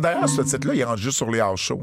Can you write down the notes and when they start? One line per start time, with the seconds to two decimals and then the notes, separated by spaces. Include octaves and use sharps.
0.15 C#4
0.21 D3
0.28 C4